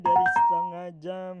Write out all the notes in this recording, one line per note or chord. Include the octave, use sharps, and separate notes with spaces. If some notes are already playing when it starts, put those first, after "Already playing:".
A#5
F#5
G6
A#5